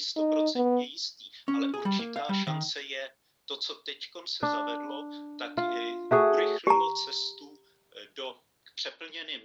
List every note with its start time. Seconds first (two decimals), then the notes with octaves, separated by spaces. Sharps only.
0.17 D#4
0.55 B3
1.48 C#4
1.74 G#4
1.85 G3
1.99 A#3
2.16 F5
2.29 G3
2.47 D#3
4.43 D4
5.57 F4
6.11 A3 F#4 G#4 C#5
6.67 G4 A#5